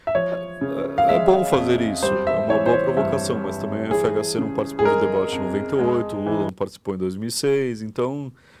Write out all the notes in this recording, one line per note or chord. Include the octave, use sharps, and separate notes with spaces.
E5
F3 C#5
C#3
F5
G#3 E5
F2
G3 C5
E5
E3 C#5
C5
C#5
G2 E5
G2
E3 G#4
C#3
G#4
G#3 A#4
F2
G#3
E3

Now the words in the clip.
É, é, bom fazer isso, é uma boa provocação, mas também o FHC não participou do debate em 98, o Lula não participou em 2006, então